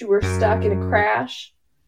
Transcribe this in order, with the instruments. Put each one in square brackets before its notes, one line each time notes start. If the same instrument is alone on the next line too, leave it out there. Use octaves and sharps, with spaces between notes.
[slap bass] F#2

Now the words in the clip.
you were stuck in a crash.